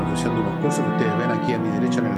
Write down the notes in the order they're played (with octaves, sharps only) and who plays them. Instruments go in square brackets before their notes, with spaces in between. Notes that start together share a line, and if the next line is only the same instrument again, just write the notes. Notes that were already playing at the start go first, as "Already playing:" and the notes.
Already playing: [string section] C2 B2 G3 B3 D#4 [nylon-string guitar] E3
[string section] D3 F3 A3 D4 F#4
B2 F#3 A#3 C#4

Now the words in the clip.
ofreciendo unos cursos que ustedes ven aquí a mi derecha en el